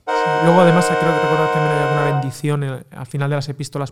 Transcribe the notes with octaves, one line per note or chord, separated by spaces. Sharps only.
D#4 A#4 C5 F#5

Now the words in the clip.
Sí. Luego, además, creo que recordar también hay alguna bendición en- al final de las epístolas